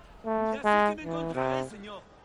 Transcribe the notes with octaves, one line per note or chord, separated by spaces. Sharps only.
A3
G#3
E3
C3